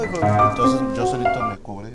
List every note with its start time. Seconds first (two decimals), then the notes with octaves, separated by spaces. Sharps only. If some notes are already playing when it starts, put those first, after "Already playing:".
0.03 B6
0.22 G#2
0.39 D6
0.64 C4
1.01 F#4
1.25 F5
1.40 D6